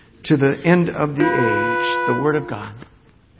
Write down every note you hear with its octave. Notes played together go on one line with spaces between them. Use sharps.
F4 B4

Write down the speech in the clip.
to the end of the age. The Word of God.